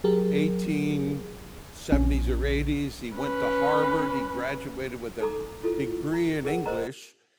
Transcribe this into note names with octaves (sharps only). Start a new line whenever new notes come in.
F#3 G4 G#4 A#4
A#1 C#4
C#4 B4
D#4 A4 A#5 D6
E4 F4 A4
A#5
G#4 A#4 F#5
A#4 C5 D#5 A#5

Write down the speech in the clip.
1870s or 80s. He went to Harvard. He graduated with a degree in English